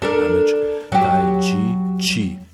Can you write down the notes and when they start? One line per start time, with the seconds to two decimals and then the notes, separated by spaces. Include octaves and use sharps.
0.02 D4 A4 A#4
0.92 F#3 G4